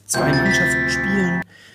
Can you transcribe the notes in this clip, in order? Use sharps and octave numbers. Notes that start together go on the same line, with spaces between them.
D2 C3 F3 C4 G6
A6
B6
A6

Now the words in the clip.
Zwei Mannschaften spielen